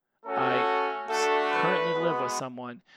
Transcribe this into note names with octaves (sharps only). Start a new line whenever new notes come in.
A3 C#4 F#4 A4
A3 D4 F#4 A4
B4
G#3 B3 F#4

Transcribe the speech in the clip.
I currently live with someone